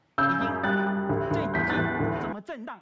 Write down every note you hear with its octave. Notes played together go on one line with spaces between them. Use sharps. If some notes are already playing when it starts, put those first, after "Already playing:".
C#3 E6 G6
F#2
G3 F#6 A6
G3
D2
D2
E2 G6 B6
F#6 A6
E2
D2